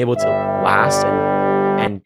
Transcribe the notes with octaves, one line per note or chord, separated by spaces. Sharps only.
G1 G2 G3 E5
E5
D5
A4
G4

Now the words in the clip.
able to last and and